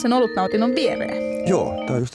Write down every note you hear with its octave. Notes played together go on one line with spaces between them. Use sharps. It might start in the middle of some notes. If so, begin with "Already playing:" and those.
Already playing: A#3 D#4
A4
A#4
A#4
C5
C5
C5
A3 D#4 D5
D5
C5
D5
D#5
F5
G5
D#5
A3 D#4